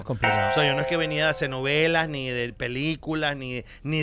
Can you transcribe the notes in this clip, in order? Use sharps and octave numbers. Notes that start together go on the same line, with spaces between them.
C5 E5 F#5 G5 A#5